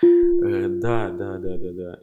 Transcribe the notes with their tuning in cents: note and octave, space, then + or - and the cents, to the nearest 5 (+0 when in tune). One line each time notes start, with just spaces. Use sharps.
F4 -10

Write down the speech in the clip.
Э, да, да, да, да, да.